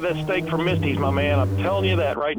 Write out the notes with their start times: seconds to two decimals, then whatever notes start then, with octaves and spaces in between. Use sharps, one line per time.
0.09 D#3
0.40 E3
0.71 G2
1.02 F#2
1.17 F#2
1.33 G2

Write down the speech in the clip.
that steak from Misty's, my man. I'm telling you that right